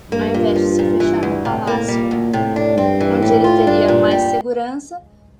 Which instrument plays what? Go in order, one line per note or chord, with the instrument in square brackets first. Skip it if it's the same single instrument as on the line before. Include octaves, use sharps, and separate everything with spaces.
[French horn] G2 [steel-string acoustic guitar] A#3
[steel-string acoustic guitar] A#2
F3
A#2
[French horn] G2 [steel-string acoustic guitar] E3
[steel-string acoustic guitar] D2
[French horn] A2 [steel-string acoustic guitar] C3
[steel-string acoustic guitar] A#3
[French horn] A#2 [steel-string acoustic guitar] G3
[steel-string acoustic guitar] D2
[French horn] A2 [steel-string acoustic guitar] C3
[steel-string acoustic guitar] D4
[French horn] G2 [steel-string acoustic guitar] C4
[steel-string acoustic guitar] E3
[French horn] A2 [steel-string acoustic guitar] G3
[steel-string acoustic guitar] F4
[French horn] G2 [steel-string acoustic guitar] D4
[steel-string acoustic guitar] A#2
G3